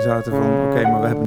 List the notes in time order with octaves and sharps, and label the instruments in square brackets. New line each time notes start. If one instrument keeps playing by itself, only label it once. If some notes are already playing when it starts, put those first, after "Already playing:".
Already playing: [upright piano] C#5
[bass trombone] C#3
[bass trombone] D3 [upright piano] F#5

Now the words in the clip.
zaten van, oké, maar we hebben